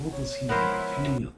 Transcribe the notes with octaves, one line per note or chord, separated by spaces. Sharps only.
C#5
F3 G#3 B3 E4 A#4 C5